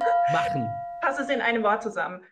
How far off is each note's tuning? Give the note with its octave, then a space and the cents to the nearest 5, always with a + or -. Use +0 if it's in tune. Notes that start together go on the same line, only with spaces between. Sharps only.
F5 -10 B5 +0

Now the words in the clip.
Machen. Fass es in einem Wort zusammen.